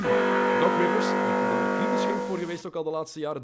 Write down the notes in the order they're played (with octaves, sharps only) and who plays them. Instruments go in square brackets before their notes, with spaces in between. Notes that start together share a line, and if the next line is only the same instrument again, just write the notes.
[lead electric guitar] G3 B3